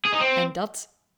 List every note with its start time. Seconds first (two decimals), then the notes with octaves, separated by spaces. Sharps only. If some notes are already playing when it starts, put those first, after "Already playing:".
0.05 G#4
0.12 D#4
0.20 C4